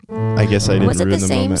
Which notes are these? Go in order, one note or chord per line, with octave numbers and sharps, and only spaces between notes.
A2 A3
G1 A2